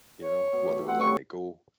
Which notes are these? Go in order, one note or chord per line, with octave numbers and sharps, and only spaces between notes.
C#5
B2
A3 G4
C4 F#5
C#3 G3 E4 C#6